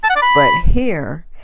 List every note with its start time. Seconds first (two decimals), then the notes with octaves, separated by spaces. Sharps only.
0.03 A5
0.10 F#5
0.16 D5
0.22 B5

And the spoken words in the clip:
But here,